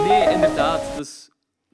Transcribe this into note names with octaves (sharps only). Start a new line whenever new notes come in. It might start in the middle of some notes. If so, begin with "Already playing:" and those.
Already playing: G#4
F#5
E5
D#4 D#5
D#5
C#4 E5